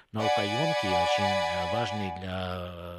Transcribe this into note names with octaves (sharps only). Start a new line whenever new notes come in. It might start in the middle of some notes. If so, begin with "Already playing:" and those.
D5 F#5 G#5 B5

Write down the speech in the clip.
наукоемкие, очень э, важные для